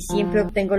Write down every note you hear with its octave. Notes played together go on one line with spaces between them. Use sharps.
F3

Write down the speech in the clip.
siempre obtengo